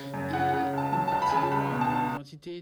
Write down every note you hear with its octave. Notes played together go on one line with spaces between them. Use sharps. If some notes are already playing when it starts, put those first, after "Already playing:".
Already playing: C#3
F#2
C#3 F#5
C#3 F#5
C#2 A5
F#3 A5
C#2 A5
B5
G#5
C#3 A5
C#2 B5
B2
A5
C#2